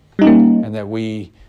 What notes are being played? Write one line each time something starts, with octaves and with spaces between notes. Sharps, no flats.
G3 A#3 C#4 D#4